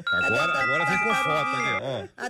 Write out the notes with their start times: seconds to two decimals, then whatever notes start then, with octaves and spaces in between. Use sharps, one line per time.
0.07 F6
0.21 E7
0.40 D#6
0.61 B6
0.80 G#5
0.93 D7
1.10 D6
1.30 D#6
1.60 C7